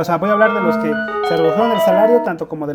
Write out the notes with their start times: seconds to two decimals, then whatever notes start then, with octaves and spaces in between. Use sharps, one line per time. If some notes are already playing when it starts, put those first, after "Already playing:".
0.24 D6
0.45 A#4
0.61 A3
0.92 F#6
1.08 G#4
1.24 F#5
1.44 D#5
1.60 B5
1.75 E5
1.91 D#4